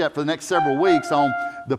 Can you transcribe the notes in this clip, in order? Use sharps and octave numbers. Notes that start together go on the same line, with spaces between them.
G5
F5
F5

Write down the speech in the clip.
at for the next several weeks on the